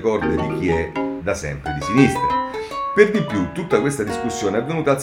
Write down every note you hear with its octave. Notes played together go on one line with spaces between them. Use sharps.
A#3 C4 D#4 F#4 G4 A#4
D#3 D#5 G5 A5
E4 F#4 G4
G#5 A#5
C#4 G4 C5 D#5 G#5 B5
F#5
C#5
G4
B4
C4
A4
C#5
D5
E3
G#4
A#3 F#4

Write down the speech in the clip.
corde di chi è da sempre di sinistra. Per di più, tutta questa discussione è avvenuta al